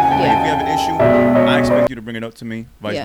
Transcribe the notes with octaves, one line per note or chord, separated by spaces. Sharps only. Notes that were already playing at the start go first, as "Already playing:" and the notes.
Already playing: D#2 C#3 E3 F#5 G#5 A5
G5 A5
G5 A5
B1 B2 G#3 D5 E5
C#5 D#5
C5 D5